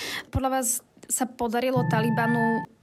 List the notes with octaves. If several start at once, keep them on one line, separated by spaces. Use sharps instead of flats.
C3 D#3 F3 A5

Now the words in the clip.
Podľa vás sa podarilo Talibanu